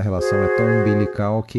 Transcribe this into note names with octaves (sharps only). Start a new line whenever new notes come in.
F#4 G#4 C5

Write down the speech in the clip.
relação é tão umbilical que